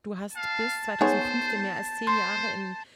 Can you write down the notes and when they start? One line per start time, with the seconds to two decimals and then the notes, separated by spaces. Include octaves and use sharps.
0.37 F5 A5
1.01 B3 D#4 G#4 C5 C#5
2.07 C5 C6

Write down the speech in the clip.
Du hast bis 2015 mehr als zehn Jahre in